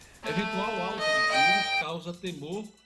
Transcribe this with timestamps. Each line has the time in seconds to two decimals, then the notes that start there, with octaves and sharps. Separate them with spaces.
0.23 A3
0.99 D#5
1.32 G5